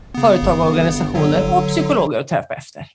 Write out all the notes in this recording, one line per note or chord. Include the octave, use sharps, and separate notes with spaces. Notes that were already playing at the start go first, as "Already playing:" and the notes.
C#3 B3
G1
D3 F#3